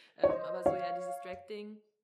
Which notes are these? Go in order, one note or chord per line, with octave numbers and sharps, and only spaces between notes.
C#5
C5 D#5
C#5 F5